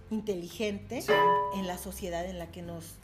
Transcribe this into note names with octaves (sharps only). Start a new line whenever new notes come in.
G#4 D5 B5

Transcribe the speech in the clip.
inteligente Sí. en la sociedad en la que nos